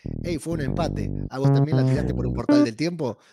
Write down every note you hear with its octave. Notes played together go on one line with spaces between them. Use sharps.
D#1
D#1
G1
C#3
C3
B1
D4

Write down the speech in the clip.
Hey, fue un empate. ¿A vos también la tiraste por un portal del tiempo?